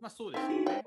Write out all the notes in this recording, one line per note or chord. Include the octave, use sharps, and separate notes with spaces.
C4 D4 D#4 E5
E4 F#4 G#4
C5 C#5 E5 G5